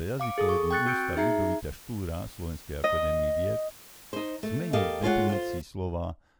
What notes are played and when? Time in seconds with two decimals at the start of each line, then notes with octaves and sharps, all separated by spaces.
0.20 F5 D6 C#7 D7
0.38 G#4 A4 D#6
0.49 C#6
0.71 G5 C#6 F#6 A6 C#7
0.85 C4 F#4 E6 G6 C#7 D7
1.16 D#4 G#4 E5 A#5 G#6 C7
2.84 D#5
4.13 D#4 C5
4.43 A3
4.73 G4 A4 A#4 D#5 F5
5.02 G#3 F4 C#5 F#5
5.29 F4 C5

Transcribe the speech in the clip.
jazykovedný ústav Ľudovita Štúra Slovenskej akadémie vied zmenil v definícii slova